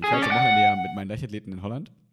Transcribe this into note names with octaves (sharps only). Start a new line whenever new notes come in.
G#4
C#4
D5
F#5